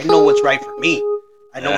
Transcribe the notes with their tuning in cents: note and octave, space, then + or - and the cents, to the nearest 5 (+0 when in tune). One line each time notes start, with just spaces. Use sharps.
G#4 -5 D#6 +0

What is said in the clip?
I know what's right for me. I know Yeah.